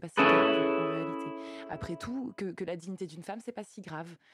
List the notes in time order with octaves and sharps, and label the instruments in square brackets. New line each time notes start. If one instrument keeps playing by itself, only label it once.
[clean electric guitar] C#4 E4 G#4 A4 B4